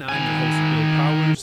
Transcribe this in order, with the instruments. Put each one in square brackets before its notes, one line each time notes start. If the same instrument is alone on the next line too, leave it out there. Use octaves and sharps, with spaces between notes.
[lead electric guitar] D#3 G#5